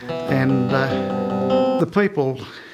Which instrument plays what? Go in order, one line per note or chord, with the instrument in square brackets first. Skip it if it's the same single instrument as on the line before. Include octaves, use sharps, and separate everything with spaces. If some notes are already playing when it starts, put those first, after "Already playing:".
Already playing: [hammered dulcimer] B2
[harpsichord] E3
G2
G2
E3
[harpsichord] G2 [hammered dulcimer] C3
[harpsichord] G2 [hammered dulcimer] B2
[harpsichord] G2 [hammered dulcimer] B2
[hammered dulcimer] C3
[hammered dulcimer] B2 [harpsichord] C4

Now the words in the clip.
and uh, the people